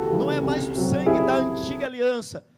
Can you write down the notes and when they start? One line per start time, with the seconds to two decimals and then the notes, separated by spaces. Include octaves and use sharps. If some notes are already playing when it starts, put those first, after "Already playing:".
Already playing: D#2 C#3 E3 G#3 F#4 A4
0.11 C#3 E3 G#3
0.43 C2
0.75 C3 F#3
1.06 C2 E4 G#4